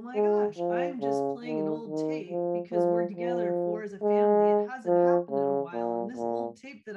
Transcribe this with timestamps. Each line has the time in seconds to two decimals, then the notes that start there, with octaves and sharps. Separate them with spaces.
0.15 G#3
0.58 F3
1.01 C#3
1.44 D#3
1.88 D#3
2.30 F3
2.73 F3
3.16 F3
4.02 G#3
4.87 F3
5.31 C#3
5.73 A#2
6.16 A#2